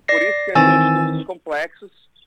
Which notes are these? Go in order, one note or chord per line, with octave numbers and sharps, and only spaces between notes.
D5 A#6 C7
D#3 E3 C4 G#5 E6 A6